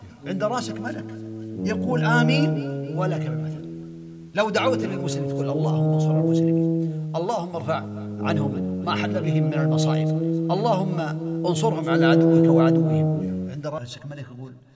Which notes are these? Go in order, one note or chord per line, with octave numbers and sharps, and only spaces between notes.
C#3
A2
F#2
D#3
C#3
D#3
E2
A2
C#3
D#3
E3
D#3
G#2
G#2
F#2
G#2
D#3
D#3
E3
D#3
E3
D#3
E3
D#3
F#2